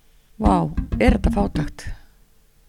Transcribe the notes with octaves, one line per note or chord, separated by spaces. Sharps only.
D4
C4
A#3
G#3
A#3
C4
D4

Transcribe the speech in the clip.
vá, er þetta fátakt